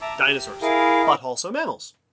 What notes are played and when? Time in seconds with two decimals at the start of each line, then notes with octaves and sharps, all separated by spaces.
0.01 E5 A5 A#5 D6 E6
0.19 G4
0.62 E4 G#4 A#4 F5